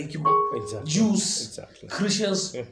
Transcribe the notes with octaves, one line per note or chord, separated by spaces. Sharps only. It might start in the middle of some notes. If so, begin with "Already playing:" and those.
G#4 A#4 G5 C6 C#6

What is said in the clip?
Hikmah, Exactly. Jews, Exactly. Christians